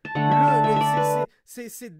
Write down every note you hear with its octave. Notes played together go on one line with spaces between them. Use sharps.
A5
D3 A3 F#5
E5
A5
D3 A3 E5
D5 E5
B4